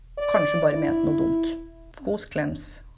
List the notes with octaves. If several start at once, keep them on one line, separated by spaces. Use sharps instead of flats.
D5
E4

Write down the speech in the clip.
kanskje bare mente noe dumt. Kos klems